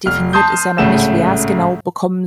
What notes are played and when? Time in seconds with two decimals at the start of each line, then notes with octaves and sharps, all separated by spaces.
0.06 F1 F6
0.33 A5 C6 D#6 G6
0.78 G#1 A2 C#3 A3 F#5 E7